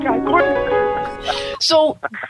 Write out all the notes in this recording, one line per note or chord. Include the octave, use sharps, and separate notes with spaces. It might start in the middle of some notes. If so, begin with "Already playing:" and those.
Already playing: C#4 D#4
F#4
G#4
C#5
B4
G#4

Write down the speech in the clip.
I couldn't. So,